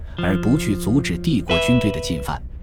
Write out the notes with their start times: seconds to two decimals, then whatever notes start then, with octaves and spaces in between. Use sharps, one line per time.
0.18 F3
1.50 B4 E5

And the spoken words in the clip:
而不去阻止帝国军队的进犯，